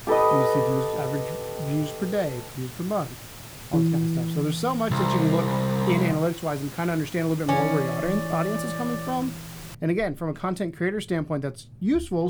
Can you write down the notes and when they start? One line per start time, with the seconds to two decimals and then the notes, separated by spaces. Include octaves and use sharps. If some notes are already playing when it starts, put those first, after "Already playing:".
0.07 G4 A4 B4 D#5
3.73 E3
4.91 C2
7.49 E3 C#4 D5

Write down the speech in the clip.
and you see views, average views per day, views per month, all this kind of stuff. So there's so much that you can look in analytics wise and kind of understand a little bit more where your audi- audience is coming from. And again, from a content creator standpoint, that's useful.